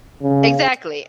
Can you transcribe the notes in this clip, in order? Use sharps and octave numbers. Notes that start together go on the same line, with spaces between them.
C#3